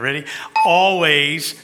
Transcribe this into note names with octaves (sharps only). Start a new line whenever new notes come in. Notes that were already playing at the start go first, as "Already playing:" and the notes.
A5